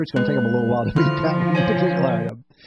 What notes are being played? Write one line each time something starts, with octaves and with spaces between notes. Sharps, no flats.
G#3 B4
D3 F3 E4 F4 F6
C5 C#5 G#5